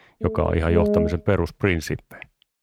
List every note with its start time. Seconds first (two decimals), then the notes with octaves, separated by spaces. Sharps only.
0.21 A3
0.69 G#3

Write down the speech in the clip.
joka on ihan johtamisen perusprinsiippejä.